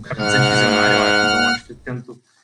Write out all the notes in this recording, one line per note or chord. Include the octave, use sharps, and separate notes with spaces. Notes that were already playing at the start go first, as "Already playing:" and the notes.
G#2 F#5 F6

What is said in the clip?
cara bastante visionário, eu acho, então acho que eu tento